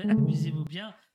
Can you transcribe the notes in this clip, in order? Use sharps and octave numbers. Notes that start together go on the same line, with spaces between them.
G#3
A3
C#3
D#3